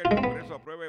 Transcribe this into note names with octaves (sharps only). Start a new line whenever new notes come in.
F4
G#3
C4
B3